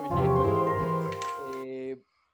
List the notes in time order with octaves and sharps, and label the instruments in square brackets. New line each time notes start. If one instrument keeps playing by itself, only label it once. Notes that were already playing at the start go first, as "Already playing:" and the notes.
Already playing: [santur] C#4
[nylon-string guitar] E2 C3 F3 [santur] F4
[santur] G4
C#5
C5
[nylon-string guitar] G#2 E3 G#3 E4 [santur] A#4
[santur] C5
A#4
[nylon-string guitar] G#2 E3 G#3 E4